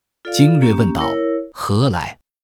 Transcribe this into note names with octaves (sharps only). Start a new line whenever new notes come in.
F4 A4 D5 F5
A#3 C#4 G4
E4 A#4 C#5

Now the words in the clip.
经略问道：“何来？”